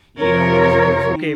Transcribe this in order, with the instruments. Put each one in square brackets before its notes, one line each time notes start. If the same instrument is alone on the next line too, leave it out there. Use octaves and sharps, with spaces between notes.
[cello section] F2 C3 F3 A#4 C#5